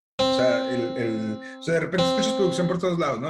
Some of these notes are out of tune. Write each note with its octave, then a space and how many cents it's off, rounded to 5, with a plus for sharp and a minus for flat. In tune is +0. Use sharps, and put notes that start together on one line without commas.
C4 +5
C4 +0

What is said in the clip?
o sea, el, el, o sea, de repente escuchas producción por todos lados, ¿no?